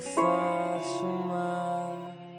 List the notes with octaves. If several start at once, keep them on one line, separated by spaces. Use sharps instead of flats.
E4 C5 C#5